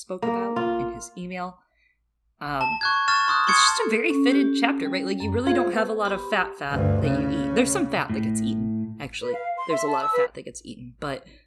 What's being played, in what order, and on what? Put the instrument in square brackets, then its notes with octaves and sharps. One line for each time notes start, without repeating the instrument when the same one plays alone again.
[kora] A#3
F4
[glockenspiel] A5
C#6 F#6 G#6
C#6 F6 A6 E7
C6 D#6 F#6
C6 C#6 D#6 G#6 C#7
[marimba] A4
C#4
G4
G3
F#2
[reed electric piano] F4 [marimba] G#4 C5
[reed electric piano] B3
[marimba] G4 B5 C6
[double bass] D2 G2
C#3
[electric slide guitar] A2
[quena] B4
F5
C6
E5
A5
E6
B4